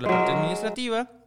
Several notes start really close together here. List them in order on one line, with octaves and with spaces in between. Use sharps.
G#3 F#3 A#4